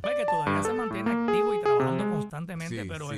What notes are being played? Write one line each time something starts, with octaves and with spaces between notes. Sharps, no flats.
D5
A5
G2
A4
A2
A#3
G#4
G#4
C3
G#3